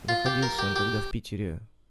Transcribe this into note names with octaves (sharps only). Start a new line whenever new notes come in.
F4
G4
A#4
G4
G4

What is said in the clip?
Находился он тогда в Питере